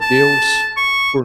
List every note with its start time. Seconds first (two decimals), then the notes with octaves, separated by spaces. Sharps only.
0.01 A5
0.77 C#6